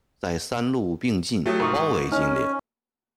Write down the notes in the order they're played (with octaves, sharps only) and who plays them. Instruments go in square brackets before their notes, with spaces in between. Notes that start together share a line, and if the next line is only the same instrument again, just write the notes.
[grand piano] F#3 A3 [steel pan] G4 D#6
[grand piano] G#2 [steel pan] A#4 C#6 D#6
[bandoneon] C#4 [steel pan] D#4 [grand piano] F6